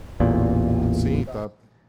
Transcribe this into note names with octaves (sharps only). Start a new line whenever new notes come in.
A1 E2 A#2